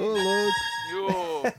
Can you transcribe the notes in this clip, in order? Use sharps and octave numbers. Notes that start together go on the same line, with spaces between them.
A#5 G#6